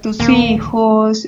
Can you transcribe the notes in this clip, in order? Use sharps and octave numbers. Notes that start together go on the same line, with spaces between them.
A#1 D#2 D3 A#3